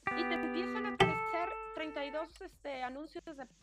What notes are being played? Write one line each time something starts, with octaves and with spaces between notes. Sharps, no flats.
B3 G4
G4 A4